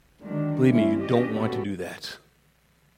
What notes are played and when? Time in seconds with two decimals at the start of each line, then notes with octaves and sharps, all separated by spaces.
0.20 D3 D#3 F#3 G#3 D4
0.68 G3 A3 C4 C#4 E4
0.98 C#4 D4 G4 D#5
1.33 A#2 B3 C#4 F#4 G4 A4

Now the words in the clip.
Believe me, you don't want to do that.